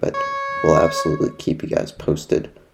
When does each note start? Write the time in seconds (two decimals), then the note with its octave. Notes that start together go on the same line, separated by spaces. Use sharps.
0.15 C#5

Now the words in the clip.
But we'll absolutely keep you guys posted